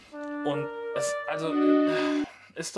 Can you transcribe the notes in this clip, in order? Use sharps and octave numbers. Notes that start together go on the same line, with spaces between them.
D4
A#4
D5
D4 F#4 D#5